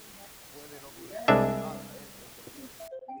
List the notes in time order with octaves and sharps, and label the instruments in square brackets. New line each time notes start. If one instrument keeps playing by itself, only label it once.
[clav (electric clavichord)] C2 G#3 D4 E5